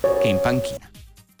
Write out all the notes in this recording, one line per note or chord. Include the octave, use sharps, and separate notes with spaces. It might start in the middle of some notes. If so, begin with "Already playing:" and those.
C#5